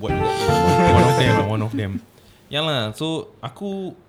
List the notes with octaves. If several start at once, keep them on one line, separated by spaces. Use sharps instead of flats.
G1 F2 C3 D#3 G4
A4
G4
A#4
F2 D3 F3 A#3 F4 A4
F2 D3 F3 C4
A2 F3 C4 A4 C5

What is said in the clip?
buat juga tu. One of them lah One of them. Yang lah So aku